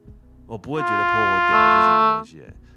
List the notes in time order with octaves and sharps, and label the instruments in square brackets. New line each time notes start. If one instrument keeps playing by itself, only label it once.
[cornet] F4
[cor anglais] A3